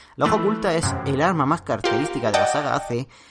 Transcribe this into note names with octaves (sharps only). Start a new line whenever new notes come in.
E3 A3
F#2 C3
F4 G4 A#4
D5 D#5 F#5 G5 A5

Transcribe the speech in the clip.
La hoja oculta es el arma más característica de la saga AC